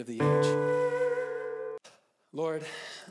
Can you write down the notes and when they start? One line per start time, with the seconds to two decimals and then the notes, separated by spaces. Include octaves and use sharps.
0.20 D3 B4